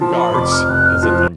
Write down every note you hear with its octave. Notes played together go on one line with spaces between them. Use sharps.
F3 A5
B5
F1 D6
F6
F1 F#6
F6
F3 F#6